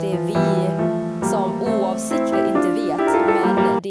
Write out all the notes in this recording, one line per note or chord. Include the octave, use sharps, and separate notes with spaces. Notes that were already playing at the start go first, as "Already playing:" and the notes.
Already playing: E3
F3
E3 G3
F3 A3
G3 A#3
A3 C4
C4 E4
E4 G4
D4 F4
E4 G4
A#4
F4 A4
G4
F4 A4
G3 A#3
G3 A#3